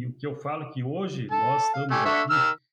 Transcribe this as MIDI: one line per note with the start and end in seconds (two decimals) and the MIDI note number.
1.31 1.72 69
1.31 1.72 81
1.74 1.85 77
1.91 2.01 57
1.91 2.01 67
1.91 2.01 80
2.05 2.22 50
2.05 2.22 76
2.05 2.22 85
2.30 2.49 51
2.30 2.49 88
2.30 2.49 89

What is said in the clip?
e, o que eu falo é que hoje nós estamos aqui